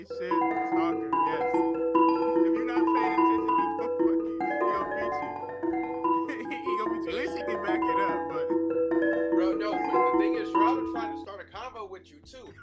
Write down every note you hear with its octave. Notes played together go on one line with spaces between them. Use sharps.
B4
E4 B5
F#5
A4 E5
F#5
E5
E4 F#5
A4
D4 B5
A5
B4
F#5
E4 A5
B4
E4 B5
A5
B4
A5
E4
A4
E4 A5
B5
A4 A5
F#5
A5
E4 B5
A4
B5
D4
B4
E4
A4
D4 F#5
D5
F#4 A4 E5
E5
D4 E5
D5
F#4 A4 E5
F#5
D4 A5
A5
B4
E5
E4 E5
F#5
B4 A5
A5
E4 B5
A4
D4
F#4 A4
E4 E5
B4
D4 E5
D5
F#4 A4
E5
E4 F#5
B5
B4
B5
D4 E5
B4
E4
B4
E4 E5
D5
B4 E5
E4
A4
D4 F#5
A5
F#4 B4 F#5
E4
A4
E4 B5
A4
D4